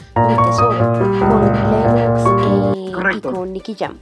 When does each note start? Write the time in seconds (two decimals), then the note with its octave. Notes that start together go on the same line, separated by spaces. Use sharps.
0.16 A#2 A#5
0.37 A#2 C#6
0.58 A#2 D#6
0.80 A#2
1.01 G3
1.21 C#2
1.42 A#2
1.63 A#2
1.84 A#2
2.05 A#2
2.26 G3 C#6
2.46 G2